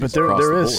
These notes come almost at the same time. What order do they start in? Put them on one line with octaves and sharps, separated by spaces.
C5 D6 C#6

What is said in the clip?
but there there the is board.